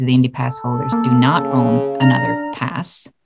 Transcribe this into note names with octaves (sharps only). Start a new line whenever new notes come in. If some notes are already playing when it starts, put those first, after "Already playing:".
A4
A#3
C#3
D4 A#5 F6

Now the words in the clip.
of the Indy Pass holders do not own another pass.